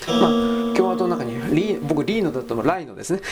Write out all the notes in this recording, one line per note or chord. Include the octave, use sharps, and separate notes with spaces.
A#3 B3 C#4 E4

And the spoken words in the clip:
まあ、共和党の中に、リ僕、リーノだともライノですね。